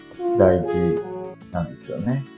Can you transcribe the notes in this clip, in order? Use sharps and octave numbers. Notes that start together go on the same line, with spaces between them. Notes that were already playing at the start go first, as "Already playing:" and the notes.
F4
G#4
F#3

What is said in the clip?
大事なんですよね。